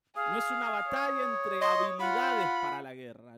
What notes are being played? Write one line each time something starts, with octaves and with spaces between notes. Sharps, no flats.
G#4 F5 D#6
C#5
D#5 C6
F4 F#5 B5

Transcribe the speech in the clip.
No es una batalla entre habilidades para la guerra.